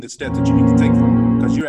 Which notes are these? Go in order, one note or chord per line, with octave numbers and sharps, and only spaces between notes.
A#1 E2 F#3 A#3 C4 C#4